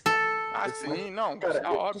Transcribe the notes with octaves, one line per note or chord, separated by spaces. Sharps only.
A4